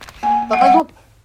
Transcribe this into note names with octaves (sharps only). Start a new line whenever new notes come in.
A#3 G#5
F#5
G3 G5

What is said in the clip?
Bah, Par exemple,